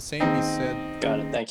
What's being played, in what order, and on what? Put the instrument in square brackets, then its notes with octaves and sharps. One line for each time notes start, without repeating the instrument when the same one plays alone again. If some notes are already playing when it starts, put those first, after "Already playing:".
[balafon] D#3 A#3 C#4 G#4 [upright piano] C4 D#4
[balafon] D#3 A#3 C#4 G#4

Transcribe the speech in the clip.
same be said? Got it. Thank